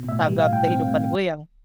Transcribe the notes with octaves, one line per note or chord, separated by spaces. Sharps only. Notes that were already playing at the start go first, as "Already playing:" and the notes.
Already playing: B2
A2 E5
G3
F5
A2 G5
C4 G5
A2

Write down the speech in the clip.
tangga kehidupan gue yang